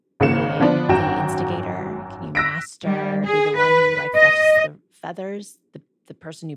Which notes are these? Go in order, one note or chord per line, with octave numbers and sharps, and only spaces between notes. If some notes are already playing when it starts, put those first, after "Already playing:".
G#1 C#3 A#3 C#7 E7
D3 F3 B3 D4
G#1 F#2 F#4 G5 A#5 E7
E6 F#6 A#6 B6 D7
G3
G#4
B4
D#5